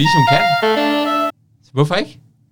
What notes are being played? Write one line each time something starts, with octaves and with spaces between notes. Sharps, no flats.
A#5
F5
F5
A3
D4
E5